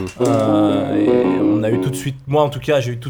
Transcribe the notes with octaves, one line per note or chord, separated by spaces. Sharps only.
B2
C#3
D#3
C#3
G#2
B2
F#2
G#2
F#2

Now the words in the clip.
Euh, et on a eu tout de suite, moi en tout cas, j'ai eu tout